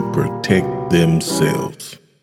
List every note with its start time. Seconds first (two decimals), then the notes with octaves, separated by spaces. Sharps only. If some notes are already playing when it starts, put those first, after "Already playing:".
Already playing: A#2 G3 A#3
0.48 C#2 B2 G3
1.27 E3 G3 C#4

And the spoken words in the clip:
protect themselves.